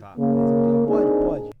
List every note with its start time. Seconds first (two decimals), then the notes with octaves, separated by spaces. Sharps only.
0.18 C#3 A#3
0.87 C4 D4 D#4 G#4